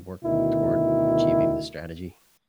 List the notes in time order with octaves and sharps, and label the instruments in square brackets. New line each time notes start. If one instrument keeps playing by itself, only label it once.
[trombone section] D2 B2 D#3 E4